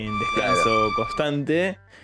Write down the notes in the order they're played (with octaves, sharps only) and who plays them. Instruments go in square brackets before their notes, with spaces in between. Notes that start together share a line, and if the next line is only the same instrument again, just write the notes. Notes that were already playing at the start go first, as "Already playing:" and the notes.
[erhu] D6